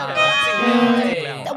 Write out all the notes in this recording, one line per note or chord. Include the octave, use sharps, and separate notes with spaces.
D#5
A#3 B3